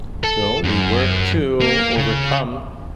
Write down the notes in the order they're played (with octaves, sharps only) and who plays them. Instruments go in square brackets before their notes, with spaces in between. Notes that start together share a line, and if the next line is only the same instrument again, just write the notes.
[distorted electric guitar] A4
F#2
A#3
C#3